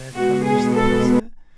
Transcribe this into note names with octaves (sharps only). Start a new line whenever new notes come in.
B2 G#3 B3 F#4
G#4
A4